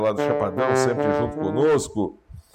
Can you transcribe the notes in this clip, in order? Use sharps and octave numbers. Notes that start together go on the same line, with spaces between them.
D3
C3
D3
D#3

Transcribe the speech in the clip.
lá do Chapadão, sempre junto conosco.